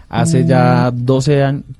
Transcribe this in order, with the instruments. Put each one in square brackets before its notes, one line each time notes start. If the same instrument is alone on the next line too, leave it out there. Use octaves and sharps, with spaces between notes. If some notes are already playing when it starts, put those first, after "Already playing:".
[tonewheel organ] E3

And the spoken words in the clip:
Hace ya 12 años,